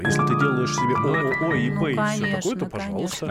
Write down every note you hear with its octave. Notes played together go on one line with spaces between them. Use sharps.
D3 F3 G#3 G#6
D6
D#6
F6
B5
D6
A#6
B6
D3 G#3 A#6
A#6